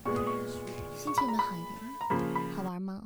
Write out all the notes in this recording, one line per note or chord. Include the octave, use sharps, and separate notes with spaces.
A#2 G#3 B3 C#6
D#6
C#6
C#6
B5
A#5
B5
A#5
C#3 F3 A#3 B5
B5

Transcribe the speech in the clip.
心情有没有好一点？好玩吗？